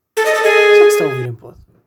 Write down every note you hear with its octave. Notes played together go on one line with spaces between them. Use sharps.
A4
D#5
A4
G#4